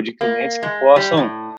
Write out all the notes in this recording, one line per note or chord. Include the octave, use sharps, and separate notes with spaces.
A#3
G#3
G3
A2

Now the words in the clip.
de clientes que possam